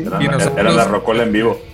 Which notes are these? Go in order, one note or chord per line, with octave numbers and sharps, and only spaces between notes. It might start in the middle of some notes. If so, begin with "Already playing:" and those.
E3
C#3
G3